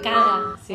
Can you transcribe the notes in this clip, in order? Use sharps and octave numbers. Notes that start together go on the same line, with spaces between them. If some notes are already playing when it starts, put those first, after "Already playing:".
Already playing: D#4 G#4 C#5
D6 E6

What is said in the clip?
caga, puede, sí.